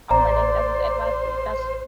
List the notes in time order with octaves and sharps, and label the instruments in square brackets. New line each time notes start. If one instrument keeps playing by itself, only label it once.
[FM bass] A1 [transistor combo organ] C5 [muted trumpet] D5 [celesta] A#5